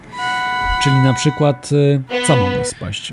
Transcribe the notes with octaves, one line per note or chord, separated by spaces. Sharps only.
F#5 B5
B3 B4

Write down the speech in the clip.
Czyli na przykład, y, co mogło spaść?